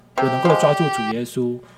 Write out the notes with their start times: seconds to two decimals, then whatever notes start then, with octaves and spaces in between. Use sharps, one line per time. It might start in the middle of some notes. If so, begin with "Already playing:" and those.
0.18 C3 G4
0.45 F3 G#3